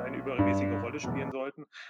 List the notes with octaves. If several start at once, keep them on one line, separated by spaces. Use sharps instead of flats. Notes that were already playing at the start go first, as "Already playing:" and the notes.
Already playing: B1 B2 A3
G2
F#1 E2 B2